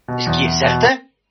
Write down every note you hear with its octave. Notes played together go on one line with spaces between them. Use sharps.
B2
E2
E2
B2